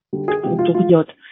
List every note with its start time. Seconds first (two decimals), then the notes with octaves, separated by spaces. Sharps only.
0.13 D3 G3
0.28 G#4
0.43 C3 F3 G#3 G4
0.59 F4
0.74 G#3 F4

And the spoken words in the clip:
strukturiert.